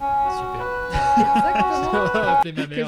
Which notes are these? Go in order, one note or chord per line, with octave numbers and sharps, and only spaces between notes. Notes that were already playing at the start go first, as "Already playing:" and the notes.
Already playing: C#4
F#4
B4
C#4
C#4
F#4
B4
C#4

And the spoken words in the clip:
Super. Exactement. On va appeler ma que mère.